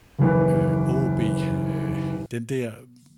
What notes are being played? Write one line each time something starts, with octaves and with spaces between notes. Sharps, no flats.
F#1 D#2 E3 B4